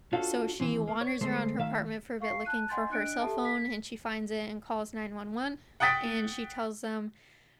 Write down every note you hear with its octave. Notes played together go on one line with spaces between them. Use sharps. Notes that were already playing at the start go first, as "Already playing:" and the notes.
D4 F4 F#4 A4 C#5 F5
D#2 E3 C4
A#3
C#5
D3 G#3 A3 C5
D#3 A3 E5 F5
F5 C#6 C7 C#7
A5 F#6 D#7
D#5 F#5 G#5 C6 G6 A6
D4 D#5 F#6 C#7 D7
G4 A4 E5 A5
B6
F#5 G5 D#6 A6 B6 D7